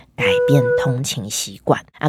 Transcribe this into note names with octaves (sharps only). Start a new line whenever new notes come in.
B4